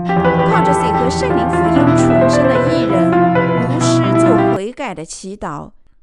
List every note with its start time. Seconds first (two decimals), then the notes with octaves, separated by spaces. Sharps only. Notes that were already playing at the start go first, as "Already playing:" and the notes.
Already playing: F3
0.09 G4
0.16 E2
0.25 B4
0.39 E2 G4
0.52 A4
0.62 E2 G4
0.80 A4
0.85 E2
0.95 G4
1.07 E2
1.21 G4
1.30 E2 F4
1.42 G4
1.53 E2 F4
1.65 E4
1.76 B2 D4
1.87 E4
1.98 B3 G4
2.10 E5
2.21 B3 C5
2.33 D5
2.44 B2 C5
2.55 B4
2.66 C3 E4
2.90 F3 E4
3.12 F3 F4
3.35 C3 B4
3.57 B2
3.81 B2 E4
4.03 G3 E4
4.15 E4
4.26 G3 F4
4.38 G4